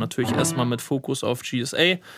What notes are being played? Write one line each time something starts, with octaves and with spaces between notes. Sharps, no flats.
A2
A#2
D3
E3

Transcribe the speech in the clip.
Natürlich erstmal mit Fokus auf GSA